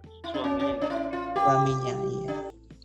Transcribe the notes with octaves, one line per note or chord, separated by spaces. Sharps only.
E4
D4
C#4
C#4
D4
E4
F4
G4
D4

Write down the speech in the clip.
suaminya gitu. Suaminya, iya.